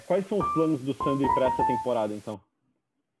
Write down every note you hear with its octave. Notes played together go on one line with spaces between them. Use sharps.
D6
C6
A#5
B5
A#5
A5